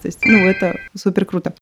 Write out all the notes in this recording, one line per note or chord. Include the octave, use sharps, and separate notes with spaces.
G6 B6 C7 D7 D#7